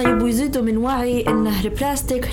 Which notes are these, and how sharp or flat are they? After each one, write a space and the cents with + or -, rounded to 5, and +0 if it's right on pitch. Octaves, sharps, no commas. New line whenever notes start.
B3 +0 E4 +45
D#3 -30 B3 +0